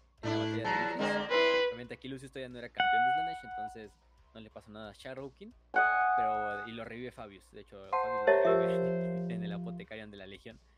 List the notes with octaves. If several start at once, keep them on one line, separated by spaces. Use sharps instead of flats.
A2 A3 D4 E4
E2 F#3 A5
D3 G#3 A#3 C4
C4 E4 B4 C6
F#5
D#5 F#5 G#5
C5 F#5 A5 C6
G4 A#4 C#5 E5 A5 A6
F3 G4 A#4 E5